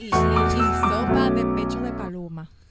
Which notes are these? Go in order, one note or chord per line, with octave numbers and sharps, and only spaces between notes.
E2 B2 A3 C#6
D6
E6
D6
B1 B2 A3 C#4